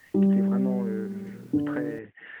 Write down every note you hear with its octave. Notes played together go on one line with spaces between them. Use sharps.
G3
D3